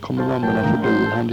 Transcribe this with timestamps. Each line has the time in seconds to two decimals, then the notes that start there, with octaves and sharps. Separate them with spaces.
0.18 F4 C5 A5
0.43 B1 F#3 A#4 G5 A5
0.63 A3 A#3 D4 A#5
0.82 F#3 C5
1.06 A4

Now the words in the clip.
kommer mammorna förbi hand